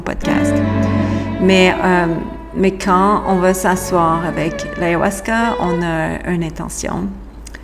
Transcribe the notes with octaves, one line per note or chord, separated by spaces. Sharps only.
G2 D3 A3 C#4 D4
E4
D4
C#5
G2 D3 A3 C#5
D5
B4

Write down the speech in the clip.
podcast. Mais, euh, mais quand on va s'asseoir avec l'ayahuasca, on a une intention.